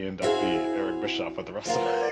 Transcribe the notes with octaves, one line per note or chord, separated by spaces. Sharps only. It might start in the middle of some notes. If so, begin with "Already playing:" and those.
C4 E4 F#4 G#4 F5
F3 B3 F4 A#4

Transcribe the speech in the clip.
inductee Eric Bischoff with the rest of